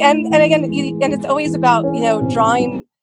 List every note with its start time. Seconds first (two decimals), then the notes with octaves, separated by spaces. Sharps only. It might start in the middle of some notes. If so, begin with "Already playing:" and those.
Already playing: A3 E4
0.30 E3
0.68 G#3
1.07 G#3
1.45 E3
1.84 C#4
2.21 C3
2.60 G3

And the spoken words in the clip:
And and again, and it's always about you know drawing